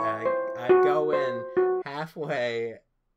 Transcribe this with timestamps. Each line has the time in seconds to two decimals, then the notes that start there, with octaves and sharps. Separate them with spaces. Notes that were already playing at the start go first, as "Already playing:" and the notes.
Already playing: E4 C#5
0.25 C5
0.69 F#4
1.13 C5
1.57 F#4